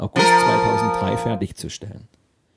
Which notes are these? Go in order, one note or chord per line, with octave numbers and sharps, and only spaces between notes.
F3 A#4